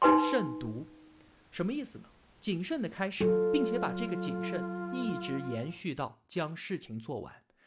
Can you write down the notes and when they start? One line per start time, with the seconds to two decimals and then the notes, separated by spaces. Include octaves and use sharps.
0.02 D#4 B4 G#5 C6
3.20 F#3 F4 A4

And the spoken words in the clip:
慎独，什么意思呢？谨慎的开始，并且把这个谨慎一直延续到将事情做完。